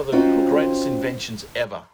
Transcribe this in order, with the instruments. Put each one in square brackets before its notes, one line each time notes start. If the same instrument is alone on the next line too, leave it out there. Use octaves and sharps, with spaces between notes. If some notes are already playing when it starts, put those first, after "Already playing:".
[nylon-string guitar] C4 C#4 D#4 F4 F#4 C5